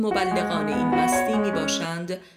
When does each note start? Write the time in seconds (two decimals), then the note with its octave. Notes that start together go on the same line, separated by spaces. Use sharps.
0.11 F#4
0.31 G#3
0.51 G#3
0.72 B3
0.92 F#4
1.12 C#5
1.33 G#3
1.53 C#4